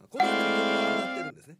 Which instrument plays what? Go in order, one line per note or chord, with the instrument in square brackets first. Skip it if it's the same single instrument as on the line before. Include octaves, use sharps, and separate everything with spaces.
[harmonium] G#3 A3 E4 [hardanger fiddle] C4 D5 [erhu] F5 [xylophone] F#5